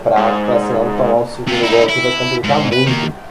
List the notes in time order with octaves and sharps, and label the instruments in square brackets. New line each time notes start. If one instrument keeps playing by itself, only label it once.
[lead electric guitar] G#2
[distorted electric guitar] C3 F4
D#4 E4
E4
G#2
B4
D#3 A#3